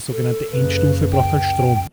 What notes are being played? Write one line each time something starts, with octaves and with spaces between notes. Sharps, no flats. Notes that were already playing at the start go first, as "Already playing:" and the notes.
A4
F#1 C#3 B4
C#2 G5